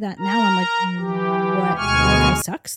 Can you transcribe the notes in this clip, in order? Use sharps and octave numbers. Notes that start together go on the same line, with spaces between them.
A#4 A#5
E3 G4
D2 B2 G#3 G#5 C#6 F6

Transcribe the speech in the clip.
that now, I'm like, what? That guy sucks,